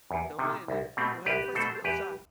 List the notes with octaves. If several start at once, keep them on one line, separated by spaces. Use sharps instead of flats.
E2
C3 D#3
C2
B2 A3 C4
C2 G4 B4
B2 A3 C4 A4 C5
E2 G4 B4